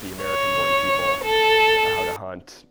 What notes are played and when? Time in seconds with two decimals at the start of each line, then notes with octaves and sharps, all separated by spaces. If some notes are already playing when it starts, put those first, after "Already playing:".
0.24 C#5
1.24 A4